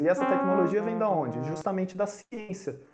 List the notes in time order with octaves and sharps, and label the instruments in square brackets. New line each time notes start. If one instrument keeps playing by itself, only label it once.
[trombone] C4 [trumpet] C#4
[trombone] G#3
F3
D#3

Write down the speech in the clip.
E essa tecnologia vem da onde? Justamente da ciência.